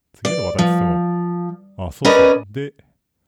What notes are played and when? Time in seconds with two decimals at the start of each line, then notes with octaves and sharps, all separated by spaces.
0.25 D5
0.59 F3
2.05 C#4 G#4 A#4 B4 D5 D#5